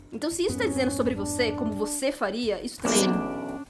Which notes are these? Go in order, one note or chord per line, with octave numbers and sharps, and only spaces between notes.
F2 G#2 B3 C#4
D4
B1 E2 C#4 D4 D5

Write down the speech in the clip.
Então, se isso tá dizendo sobre você, como você faria, isso também. Sim.